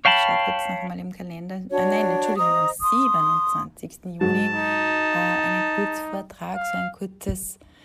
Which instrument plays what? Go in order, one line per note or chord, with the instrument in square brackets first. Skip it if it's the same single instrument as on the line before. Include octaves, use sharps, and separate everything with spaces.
[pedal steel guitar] C#5 F5 G5 A5 B5
[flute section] D4 F#4 C#5
C5 D#5 A#5 D#6
C6 D#6
[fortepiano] G#2 F#3 [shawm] A5
[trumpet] D#4
F5